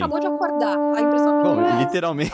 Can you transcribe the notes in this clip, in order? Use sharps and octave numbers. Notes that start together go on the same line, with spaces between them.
D4
D4
D4
F4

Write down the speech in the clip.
acabou de acordar. A impressão que eu Bom, tenho é essa. literalmente.